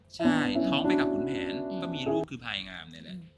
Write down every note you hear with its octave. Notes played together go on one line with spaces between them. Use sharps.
E4
B3 D4
C#4 E4
D4 F#4
E4 G#4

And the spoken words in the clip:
ใช่ท้องไปกับขุนแผนอืมก็มีลูกคือพายงามเนี่ยแหอืละม